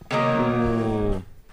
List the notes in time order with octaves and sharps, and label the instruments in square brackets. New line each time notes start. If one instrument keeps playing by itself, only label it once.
[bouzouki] C3 D#3 F#3 A#3 A#5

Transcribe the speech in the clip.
O,